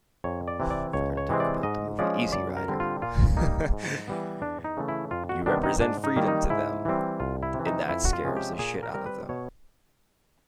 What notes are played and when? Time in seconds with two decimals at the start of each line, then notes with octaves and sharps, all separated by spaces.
0.24 F2 C#5
0.48 D5
0.60 C3 E3
0.70 D5
0.93 C#2 C#5
1.17 C#5
1.29 C3 E3 G#3 C4
1.40 D5
1.63 G#2 D#5
1.99 F3 G#3 C#4 D5
2.32 F#2 D5
2.57 A#4
2.68 D3 G3 C4
2.80 F4
3.02 A#2 F4
3.37 G3 A#3 D#4
3.73 G#2
4.08 E3 G3 B3
4.42 E2 D4
4.64 D#4
4.77 C#3 E3 A3
4.88 E4
5.11 F2 F4
5.29 F#4
5.46 C3 D#3 G3 B3 D4
5.64 D#4
5.80 G#2 D4
6.04 D#4
6.16 D#3 G3 A#3
6.28 D#4
6.50 G#2 E4
6.85 E3 G3 C4
7.20 C2 F4
7.43 E4
7.54 C3
7.60 E3
7.66 D#4
7.89 F2 E4
8.05 F#4
8.13 F4
8.25 C3 F3 G#3 C#4
8.37 G4
8.59 A#2 G#4
8.83 A#4
8.94 G3 C4 A#4
9.06 B4
9.29 B2 C#5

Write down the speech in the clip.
If we're going to talk about the movie Easy Rider, you represent freedom to them, and that scares the shit out of them.